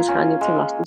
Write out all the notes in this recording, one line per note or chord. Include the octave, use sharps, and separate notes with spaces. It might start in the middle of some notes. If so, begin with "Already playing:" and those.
Already playing: A#3 F4 F5 G#5
C#4
G#3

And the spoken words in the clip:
schánět si vlastní